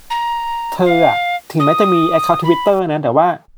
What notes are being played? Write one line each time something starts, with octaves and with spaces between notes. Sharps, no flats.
A#5
F5
D#6
B5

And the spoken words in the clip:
เธออะ ถึงแม้จะมี account ทวิตเตอร์นะ แต่ว่า